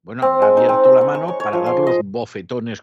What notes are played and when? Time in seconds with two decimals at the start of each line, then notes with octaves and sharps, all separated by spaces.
0.22 C4
0.42 G#3
0.57 D#4
0.69 C4
0.84 C4
1.01 C#6
1.15 C#6
1.28 C#5
1.40 C#5
1.53 F3
1.66 C6
1.87 D#5